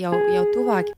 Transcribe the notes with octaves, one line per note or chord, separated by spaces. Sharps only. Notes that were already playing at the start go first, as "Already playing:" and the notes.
G#4